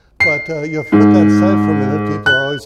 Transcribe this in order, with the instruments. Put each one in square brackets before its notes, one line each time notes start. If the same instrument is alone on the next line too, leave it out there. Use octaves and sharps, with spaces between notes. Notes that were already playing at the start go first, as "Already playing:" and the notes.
[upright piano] C7
G#2
F#6